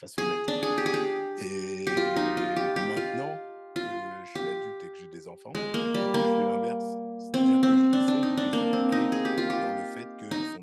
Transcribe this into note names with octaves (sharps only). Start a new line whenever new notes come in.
G#4
D4
G#4
G4
G#4
G4
G4
F4
D#4
F4
G4
G4
F4
F4
G4
G#3
A#3
G3
A#3
C4
C4
D4
D4
D#4
D4
A#3
C4
D#4
G#4
G4
F4
G4
D#4